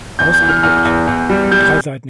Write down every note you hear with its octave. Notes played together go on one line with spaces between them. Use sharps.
E2 G6
G6
E3
F6
E2 F6
E2
E2
G3
G3 G6